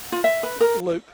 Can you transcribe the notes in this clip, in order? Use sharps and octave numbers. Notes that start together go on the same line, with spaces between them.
F4
E5
B4
A#4